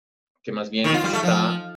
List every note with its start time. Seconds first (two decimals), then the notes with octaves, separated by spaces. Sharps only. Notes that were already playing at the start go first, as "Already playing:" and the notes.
0.84 D#3
0.94 F4
1.04 G3
1.13 A3
1.23 F3